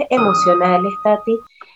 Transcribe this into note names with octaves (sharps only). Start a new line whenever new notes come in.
D#6